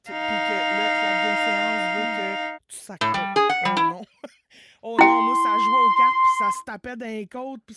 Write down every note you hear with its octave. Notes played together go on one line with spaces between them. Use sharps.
D#4 F5
A2
G3
G#4
F#5
G3
E4
E4 G5 C6